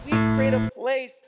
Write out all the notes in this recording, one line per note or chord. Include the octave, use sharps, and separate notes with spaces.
A2